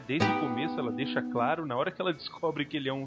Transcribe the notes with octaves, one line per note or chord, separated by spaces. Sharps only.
B3 D#4 G4